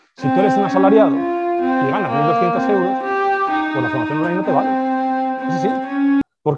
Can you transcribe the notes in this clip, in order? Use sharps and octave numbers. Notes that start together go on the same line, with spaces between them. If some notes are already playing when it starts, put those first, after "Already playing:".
C4
C#4
F4
C4
A#3
C4
G4
D#4
C4
C4
C#4